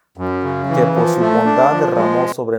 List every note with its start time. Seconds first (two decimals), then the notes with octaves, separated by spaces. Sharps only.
0.17 F#2
0.43 C#3
0.69 E3
0.95 F3
1.21 A3
1.46 D4
1.72 F3
1.97 G#3